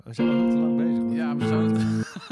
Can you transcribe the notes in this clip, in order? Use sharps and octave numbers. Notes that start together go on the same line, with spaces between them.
A#3 F4 C5
A2 E3 A3